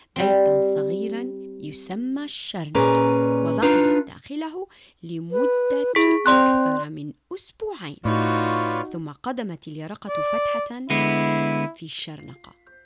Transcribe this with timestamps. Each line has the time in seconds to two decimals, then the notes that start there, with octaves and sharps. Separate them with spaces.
0.16 G3 C4
2.75 A#2 C#4 G#4 B4 D5 A#5
3.62 D4 D#4 F4 B4
5.31 B4
5.95 E4 G#4 B6
6.26 C4 D5 C6 F#6
8.05 A2 D#4 F4 F#4 B4 C#5 D5
10.09 D5
10.90 D3 G#3 B3 E4